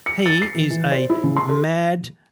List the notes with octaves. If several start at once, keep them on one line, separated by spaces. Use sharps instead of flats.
C#7
A6
C7
E3
E3
C5
E4
C#3
C6
A4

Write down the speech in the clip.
He is a mad